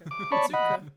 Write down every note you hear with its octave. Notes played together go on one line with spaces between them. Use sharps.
D6
C#5 D5 A5 B5 C#6
D#5 F#5 B5